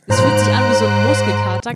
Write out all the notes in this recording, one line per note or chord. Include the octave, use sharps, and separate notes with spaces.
G#2 C5 A#5 F#6 D7